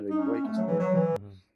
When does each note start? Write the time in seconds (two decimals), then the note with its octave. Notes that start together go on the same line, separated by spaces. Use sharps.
0.10 D#4
0.20 C#4
0.33 C#4
0.45 A3
0.57 F#3
0.68 E3
0.79 F#3
0.94 E3